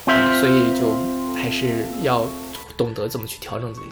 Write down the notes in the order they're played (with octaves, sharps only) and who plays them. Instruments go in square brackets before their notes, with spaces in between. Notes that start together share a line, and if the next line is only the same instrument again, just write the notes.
[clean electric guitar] C4 F4 C5 E5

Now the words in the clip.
所以就还是要懂得怎么去调整自己。